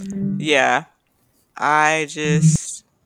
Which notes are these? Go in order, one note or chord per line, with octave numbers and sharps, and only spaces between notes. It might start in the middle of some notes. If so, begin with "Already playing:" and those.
Already playing: G3
G3
D3
E3
D#3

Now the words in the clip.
Yeah, I just